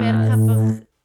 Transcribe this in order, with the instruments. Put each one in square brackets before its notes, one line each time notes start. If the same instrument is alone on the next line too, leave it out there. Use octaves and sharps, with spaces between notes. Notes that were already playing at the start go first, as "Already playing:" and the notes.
Already playing: [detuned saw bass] A2